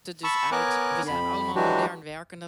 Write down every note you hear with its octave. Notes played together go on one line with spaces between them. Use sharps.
A5 B5 C#6 E6
B3 A#4 C#5 G#5 D6 F#6
F2 B5
E3 F#3 G#3 D4 F#4 G4